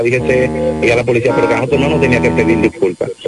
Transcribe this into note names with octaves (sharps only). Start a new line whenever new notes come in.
D#2
C#4 D#4
E2